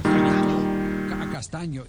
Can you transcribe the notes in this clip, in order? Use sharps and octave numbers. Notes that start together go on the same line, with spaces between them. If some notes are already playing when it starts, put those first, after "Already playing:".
A#2 D#3 G3